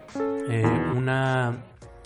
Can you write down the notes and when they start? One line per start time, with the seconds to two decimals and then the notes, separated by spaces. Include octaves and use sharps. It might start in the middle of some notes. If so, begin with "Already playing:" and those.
0.15 C#4 A4
0.63 E2 B2 D#3